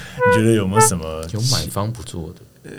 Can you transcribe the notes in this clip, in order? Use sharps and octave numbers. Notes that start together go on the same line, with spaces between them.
B4
A4